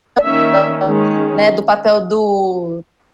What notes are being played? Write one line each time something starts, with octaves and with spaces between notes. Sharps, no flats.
D#3 A#3 C#4 E5
D#3 G#3 C#4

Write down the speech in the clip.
né, do papel do,